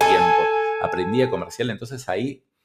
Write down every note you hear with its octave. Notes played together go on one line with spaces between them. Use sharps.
A4 G#5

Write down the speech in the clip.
tiempo. Aprendí de comercial, entonces ahí